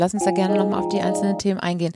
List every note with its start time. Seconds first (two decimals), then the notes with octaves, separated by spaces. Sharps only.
0.17 G5
0.21 F3 F5 G#5
0.49 G#3 D#4
0.76 F3 G5 A#5
0.95 D5 F5
1.04 G#3 D#4
1.13 D5 F5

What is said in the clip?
Lass uns da gerne nochmal auf die einzelnen Themen eingehen.